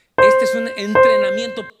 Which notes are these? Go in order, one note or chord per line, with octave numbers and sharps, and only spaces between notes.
C5
C5